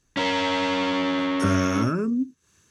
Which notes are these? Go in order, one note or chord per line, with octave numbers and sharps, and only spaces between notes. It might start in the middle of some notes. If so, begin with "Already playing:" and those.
C#4 A#4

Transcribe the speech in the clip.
um,